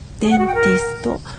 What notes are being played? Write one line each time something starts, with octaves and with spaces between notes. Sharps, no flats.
G#4
F#5
F#4
G5
A#4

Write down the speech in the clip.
デンティスト